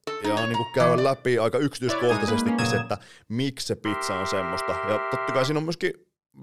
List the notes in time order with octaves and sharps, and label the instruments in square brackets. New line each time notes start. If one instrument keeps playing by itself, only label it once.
[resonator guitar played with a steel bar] A4
D#4
C#5
A#5
E3
D5
[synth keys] E4 B4 C#5 D5
G#3 D#4 D#6 G#6 D#7
A#3 B4
A#3 C#4
A#2 C#3 F#3 D#6 G#6 E7
[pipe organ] G4 A#4 E5 C6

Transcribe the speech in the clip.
ja niin kuin käydä läpi aika yksityiskohtaisestikin se, että miksi se pizza on semmoista. Ja totta kai siinä on myöskin